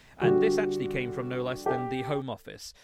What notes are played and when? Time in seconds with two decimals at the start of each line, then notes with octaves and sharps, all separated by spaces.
0.21 D3 G3 F#4
1.66 G4